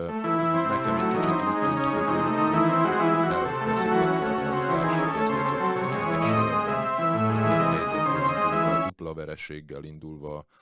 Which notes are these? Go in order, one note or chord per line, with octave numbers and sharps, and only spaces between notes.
A3
E3 E4
E3
C4
C3
A3
F#3
E3 D#4
C4
G#3
C#3
C#4
G#3
C3 D#4
A3
D#3
E3 E4
C4 E4
G#3 F#4
E3 E4
E3
F#4
C4
C3 A4
A3
A4
F#3
E3 F#4
C#4
A3
C#3
C4
E3
D#3 G#4
C#4
A4
A3
C#3 C5
C4 A4
F#3 A4
C3 C#5
G#3
E3 C#5
A2 D#5
C4
G#3
C3 E5
C4
E3
A2 E5
G#3
E5
E3
C3 D#5
G#3
D#3
C#3 C5
C4
D#5
G#3
E3 E5
C#4